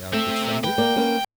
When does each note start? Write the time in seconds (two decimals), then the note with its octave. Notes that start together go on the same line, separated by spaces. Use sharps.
0.13 A3 C4 E5
0.64 B4 G5
0.78 A#3 D5
0.96 A#3 B3 C#4